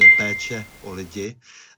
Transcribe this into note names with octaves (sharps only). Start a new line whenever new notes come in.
C7